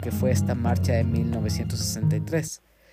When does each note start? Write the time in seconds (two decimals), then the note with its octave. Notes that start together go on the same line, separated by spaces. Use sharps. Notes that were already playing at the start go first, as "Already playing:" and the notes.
Already playing: F#2
0.12 G#3
0.20 G2 C#3 G3
0.50 F#2
0.66 F#2 F#3
0.81 C#3
1.11 E2 G#2 E3
1.42 G#2
1.72 G#2
2.03 G#2 D#3